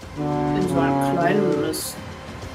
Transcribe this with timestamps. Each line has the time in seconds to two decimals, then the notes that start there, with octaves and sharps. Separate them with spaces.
0.17 D3 B3 D4 F#4
0.68 C#3
1.19 D3 D#4 F#4 A4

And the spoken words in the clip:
In so ein kleines